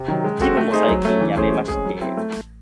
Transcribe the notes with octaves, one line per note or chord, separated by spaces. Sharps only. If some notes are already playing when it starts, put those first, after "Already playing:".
Already playing: C3
D#3 F#3
G#3
C4 F#4 A4
A3
D#4 G#4 C5
F#3
A3 C#4
E3
A3 C#4 G#4 C5
G#3
C#4 G#4
F#3
C4 E4
A3